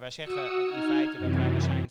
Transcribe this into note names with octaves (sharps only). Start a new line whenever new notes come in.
F#4 D#6 E6 C#7
D#4 F6 G#6
F#2 C3 E3